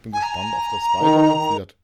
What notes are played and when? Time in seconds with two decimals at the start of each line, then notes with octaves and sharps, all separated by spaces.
0.13 G#5
0.23 A#5
1.01 D#3